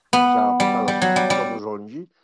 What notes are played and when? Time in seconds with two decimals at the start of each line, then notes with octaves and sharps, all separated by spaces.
0.13 B3
0.60 G3
0.88 G3
1.02 F#3
1.16 G3
1.30 G3